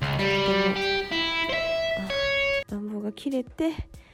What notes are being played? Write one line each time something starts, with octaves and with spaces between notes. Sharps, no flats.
C#2
G3
G4
E4
C5 E5
C#5